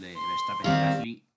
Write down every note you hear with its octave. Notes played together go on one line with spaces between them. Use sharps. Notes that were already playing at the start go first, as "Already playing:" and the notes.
C6
D#3 G3 C4 F5